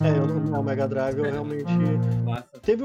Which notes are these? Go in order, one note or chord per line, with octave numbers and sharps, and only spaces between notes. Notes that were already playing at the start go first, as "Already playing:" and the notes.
Already playing: A2 D#3
A2
A2
A#2 F3